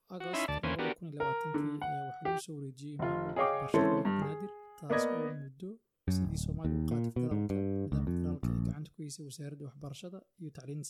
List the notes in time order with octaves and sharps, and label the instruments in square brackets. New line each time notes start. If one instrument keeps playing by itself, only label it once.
[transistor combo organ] F#4
C#4 D#4 E4 E5 B5 C6
D2 D5 A5
E2 A#3 C#4 B4 C5 G#5
B3 D4 F#4 G4 A#4
[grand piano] A#4
D3
F#5
G4
[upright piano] F1 F4
G#4 C#5 D#5 F5 G5 D6
E3 G#3 C4 C#4 E4 A4
G2
G#4
A#3 B3 D5 D#5 G#6
[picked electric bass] F#2
D1
D#2
A#2
B2
G#2
G2
C#2
F2
A#1